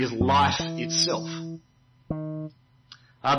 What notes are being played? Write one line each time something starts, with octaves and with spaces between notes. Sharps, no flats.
F#2
E3
D#3